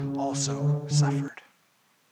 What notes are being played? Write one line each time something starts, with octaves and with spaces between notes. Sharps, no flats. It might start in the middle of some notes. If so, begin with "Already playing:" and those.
Already playing: C#3
C#3
D3
D3
C#3